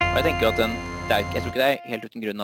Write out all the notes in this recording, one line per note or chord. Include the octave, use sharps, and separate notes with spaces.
G1 F2 F4 C7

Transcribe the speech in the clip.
Og jeg tenker jo at den, er, Jeg tror ikke det er helt uten grunn